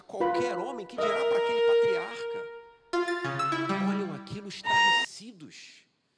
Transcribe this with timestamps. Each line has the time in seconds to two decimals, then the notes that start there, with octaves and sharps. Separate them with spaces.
0.20 F4 B4 B5
0.98 A#4 D#5 E5
2.93 F4
3.08 A6
3.24 C#3
3.39 E6
3.52 E4
3.69 G3
4.67 A#5